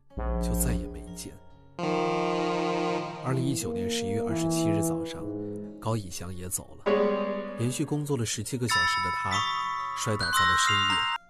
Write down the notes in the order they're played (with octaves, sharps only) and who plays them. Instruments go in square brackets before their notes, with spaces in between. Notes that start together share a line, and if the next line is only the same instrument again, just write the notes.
[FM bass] A#1
[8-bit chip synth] D#3 F3
[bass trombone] E3
A#3
E3
G#2
[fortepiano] G3 G#3 B3 G#4 C#5
[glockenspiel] B5 E6 A6 C#7
B5 C#6 D#6 B6
F#6 G6
C6 D#6 E6 A#6
D#6 F6 C7 F7
A#5 G6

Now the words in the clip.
就再也没见。二零一九年十一月二十七日早上，高以翔也走了。连续工作了十七个小时的他，摔倒在了深夜，